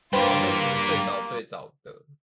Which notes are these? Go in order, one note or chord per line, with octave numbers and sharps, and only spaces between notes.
G3 A#3 D4 F4 B4 C5 G5